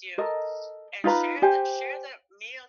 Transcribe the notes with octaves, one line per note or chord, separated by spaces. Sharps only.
A4 A#4 D#5
D#4 F4 B4 A#5
G4 C5 G#5